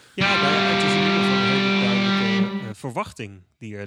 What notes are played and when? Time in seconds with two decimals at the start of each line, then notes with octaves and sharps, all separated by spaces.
0.21 G3 F4